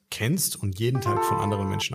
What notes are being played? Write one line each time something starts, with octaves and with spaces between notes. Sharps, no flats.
G4
F4
A4
B5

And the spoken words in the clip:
kennst und jeden Tag von anderen Menschen